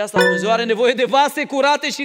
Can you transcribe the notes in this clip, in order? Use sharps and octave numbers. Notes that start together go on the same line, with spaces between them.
F#3 B4 A6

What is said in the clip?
asta? Dumnezeu are nevoie de vase curate și